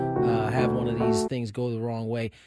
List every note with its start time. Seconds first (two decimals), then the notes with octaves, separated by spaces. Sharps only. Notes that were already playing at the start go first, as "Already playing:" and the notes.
Already playing: C3 E3 G4
0.16 D2 F#4
0.58 D2
1.00 A3 F#4